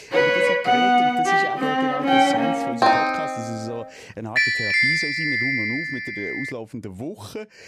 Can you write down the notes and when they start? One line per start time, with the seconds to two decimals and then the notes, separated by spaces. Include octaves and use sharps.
0.12 B4 C#5
0.65 B3 F#5
1.26 G4
1.58 C4
2.03 C#4 G5
2.37 A#3 C#4
2.82 C4 D#4
4.36 A6 B6 D7
4.70 C7 D7